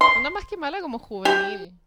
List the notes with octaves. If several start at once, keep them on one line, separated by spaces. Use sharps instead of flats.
C6
G4